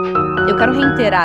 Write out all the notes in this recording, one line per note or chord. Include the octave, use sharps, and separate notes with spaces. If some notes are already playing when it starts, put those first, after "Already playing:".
Already playing: F#3 D#6
D#2 E6
F#3 F#6
D#2 F#6
D#2 G#6